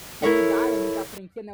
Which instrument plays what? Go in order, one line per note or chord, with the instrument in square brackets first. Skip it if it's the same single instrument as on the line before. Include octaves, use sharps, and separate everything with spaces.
[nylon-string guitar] E4 A4 A#4 C#5 E5 F#5